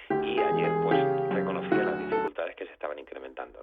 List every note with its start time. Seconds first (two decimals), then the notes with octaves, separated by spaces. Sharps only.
0.10 D2 G4
0.37 G#4
0.51 E1
0.64 G#4
0.91 C#3 G4
1.31 F#2
1.72 D2 F#4
2.12 A4